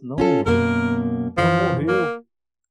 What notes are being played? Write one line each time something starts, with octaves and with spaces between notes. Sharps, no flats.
C#4 F4 A4
F#2 B2 A#3 A#4
F#2 E3 F3
A#3